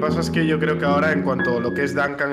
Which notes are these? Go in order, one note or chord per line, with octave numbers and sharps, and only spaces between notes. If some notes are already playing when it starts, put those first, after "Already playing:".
Already playing: F#3 A3
E2
E2
F3
F#2
F#2
F3 G#6
F#2